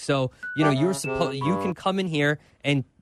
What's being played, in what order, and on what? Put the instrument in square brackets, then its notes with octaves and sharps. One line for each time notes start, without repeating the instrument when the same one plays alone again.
[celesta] F#6
[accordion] G3 D4 G4 [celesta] E5
[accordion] C#3
[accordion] C3 [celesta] G#4 E7
[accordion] G2 [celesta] B5 C#6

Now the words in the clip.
So you know you're supposed you can come in here and